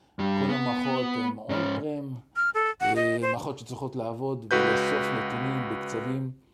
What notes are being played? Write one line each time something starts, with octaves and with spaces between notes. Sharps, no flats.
G2 G3
B3
G#2 C#4
F6
A4
F#5
D#5
C5
C#2 F#4 B4 G6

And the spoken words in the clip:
כל המערכות הן און פרם, מערכות שצריכות לעבוד ולאסוף נתונים בקצבים